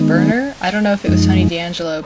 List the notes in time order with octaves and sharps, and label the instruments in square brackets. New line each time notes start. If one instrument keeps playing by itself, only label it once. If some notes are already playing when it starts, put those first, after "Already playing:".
Already playing: [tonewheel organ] D#3 G#3 B3 D#4
F#2 F3 G#3 D#4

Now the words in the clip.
burner. I don't know if it was Tony DeAngelo,